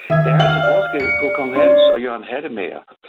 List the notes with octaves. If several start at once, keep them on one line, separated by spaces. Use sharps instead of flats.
D#3 E5 D#6 G#6
F5 G5 F6 F#7
D5
C#7
C#4 D5 C6